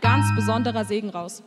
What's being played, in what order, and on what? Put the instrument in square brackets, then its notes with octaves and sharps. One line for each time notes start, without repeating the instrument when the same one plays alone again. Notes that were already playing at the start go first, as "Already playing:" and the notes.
[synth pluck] G#2 A#5 E6 G6 D#7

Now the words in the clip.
ganz besonderer Segen raus.